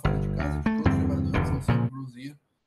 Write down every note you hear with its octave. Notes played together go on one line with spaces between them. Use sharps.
G1
D2
A3
E2 G2 D3 C4
F1 E2 G2 D3
A#2 C#3 F3